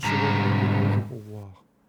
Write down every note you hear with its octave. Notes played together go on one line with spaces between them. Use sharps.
G#2 D3 G3 A#5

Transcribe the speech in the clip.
se lève dans les loges pour voir.